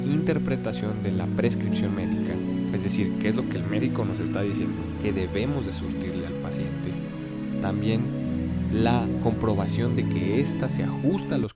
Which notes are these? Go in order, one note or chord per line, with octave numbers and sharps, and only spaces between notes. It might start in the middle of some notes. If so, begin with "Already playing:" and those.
Already playing: B2 F#3 B3 F#5
G#2 F#3 A3 D#4
G#5
A5
B2 F#3 A3 C#4 B5
A2 E3 B3 D#4
E6
C#6
E2 D#3 A3 C#4 A5
B4
B4
C#3 E3 G#3 C#4 B4
C#5
B4
C#3 G#3 B3 D#4 C#5
E2 B2 F#3 B3 D#4
G#2 E3 G#3 C#4 B5
A5
G#5
C#3 G#3 C#4 A5